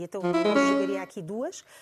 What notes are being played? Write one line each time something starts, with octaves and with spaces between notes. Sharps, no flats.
F3
E4
G#3
C#4